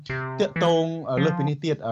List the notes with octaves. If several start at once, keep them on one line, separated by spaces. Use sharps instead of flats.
C3
E3
F3